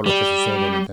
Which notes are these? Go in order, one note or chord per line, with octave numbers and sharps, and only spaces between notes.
G3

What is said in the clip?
lo que sucede durante